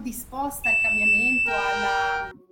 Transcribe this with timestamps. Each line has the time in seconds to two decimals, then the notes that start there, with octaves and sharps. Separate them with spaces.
0.64 E7
1.47 A#4 G5